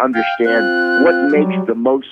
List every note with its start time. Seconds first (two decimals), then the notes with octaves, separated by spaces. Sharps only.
0.14 F5 G5
0.46 C4 F4 F#6
1.31 F#3 G3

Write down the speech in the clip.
understand what makes the most